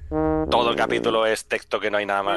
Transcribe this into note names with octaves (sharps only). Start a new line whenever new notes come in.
D#3
C#2
A#1